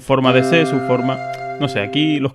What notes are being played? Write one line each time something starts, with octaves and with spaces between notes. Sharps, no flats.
C3 F5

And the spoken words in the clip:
forma de ser, su forma no sé, aquí los